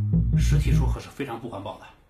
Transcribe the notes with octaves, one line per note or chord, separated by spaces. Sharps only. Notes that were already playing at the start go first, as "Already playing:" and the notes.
Already playing: G#2
A#1 E3
D#3
A#1
D3
A#1
D#3